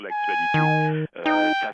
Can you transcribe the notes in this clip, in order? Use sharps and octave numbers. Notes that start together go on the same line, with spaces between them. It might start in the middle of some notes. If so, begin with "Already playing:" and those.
G#5
D#3
D#4 G5